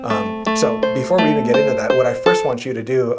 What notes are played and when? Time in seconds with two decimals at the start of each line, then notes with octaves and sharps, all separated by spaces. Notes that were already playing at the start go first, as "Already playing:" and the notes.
Already playing: C4
0.10 A3
0.46 A3
0.83 C5
1.18 A3
1.54 C5
1.90 C5
2.26 A4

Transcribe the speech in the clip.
Um, so before we even get into that, what I first want you to do